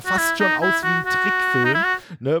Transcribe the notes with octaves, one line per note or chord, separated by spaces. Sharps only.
F#4
E4
D#4
E4
F#4
F#4
D#4
E4
F#4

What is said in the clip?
fast schon aus wie ein Trickfilm. Ne?